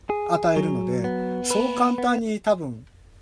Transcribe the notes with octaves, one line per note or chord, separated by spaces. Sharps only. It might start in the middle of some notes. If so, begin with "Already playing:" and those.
G#4
F#3
B3
B4
B3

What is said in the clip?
与えるので、そう簡単に多分